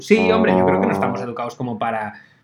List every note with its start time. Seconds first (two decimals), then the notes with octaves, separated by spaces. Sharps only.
0.16 F#2
0.46 F#2
0.78 G2